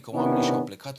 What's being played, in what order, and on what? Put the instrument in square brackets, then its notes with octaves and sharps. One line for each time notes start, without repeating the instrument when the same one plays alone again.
[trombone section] C3 D#3 B3 C#4 D4 E4